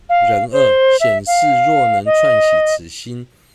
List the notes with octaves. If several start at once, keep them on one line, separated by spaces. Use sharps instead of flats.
F5
C5
E5
F5
D#5